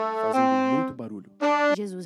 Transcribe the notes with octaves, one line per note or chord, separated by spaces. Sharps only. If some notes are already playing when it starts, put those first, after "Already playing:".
Already playing: A3
C4
D4